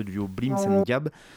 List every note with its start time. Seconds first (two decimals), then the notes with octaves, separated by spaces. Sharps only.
0.50 G3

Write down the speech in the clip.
duo Blims and Gab.